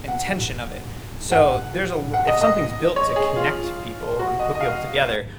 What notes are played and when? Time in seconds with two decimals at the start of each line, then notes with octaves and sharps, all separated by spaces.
0.08 F#5
1.32 F#5
2.14 F#5
2.27 D#5
2.41 D#5
2.96 C#5
3.16 G#4
3.36 F4
4.19 F#4
4.39 D#5
4.55 D#5
4.61 F5